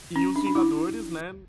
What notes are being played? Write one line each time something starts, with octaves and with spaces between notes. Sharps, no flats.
C#4
D4
D4
E4